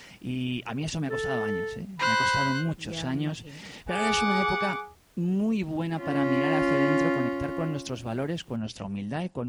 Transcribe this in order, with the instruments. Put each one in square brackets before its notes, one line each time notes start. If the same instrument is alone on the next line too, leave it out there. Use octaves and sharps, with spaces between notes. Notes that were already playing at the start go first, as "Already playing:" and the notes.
[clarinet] A4
[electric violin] C5 F#6 [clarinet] B5
[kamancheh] G#4 D6 [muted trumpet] F#5
[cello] C#4 F4